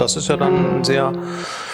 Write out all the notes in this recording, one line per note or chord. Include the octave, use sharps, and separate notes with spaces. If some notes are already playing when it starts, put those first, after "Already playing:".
Already playing: F#3
F3
F#3
F3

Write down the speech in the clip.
Das ist ja dann ein sehr